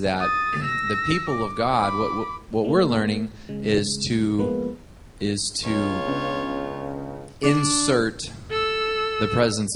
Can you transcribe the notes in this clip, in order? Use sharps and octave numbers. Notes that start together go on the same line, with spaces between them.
D#6 A6
E6 A#6
D6
B5 D6
A3 A#3
C#3 G#3
F3 G#3 A#3 B3 B4
C#2 F4 C#5
C#3 B3 D4
D4
A4 E6